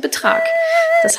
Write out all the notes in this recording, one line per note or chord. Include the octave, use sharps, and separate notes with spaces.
E5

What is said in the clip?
Betrag. Das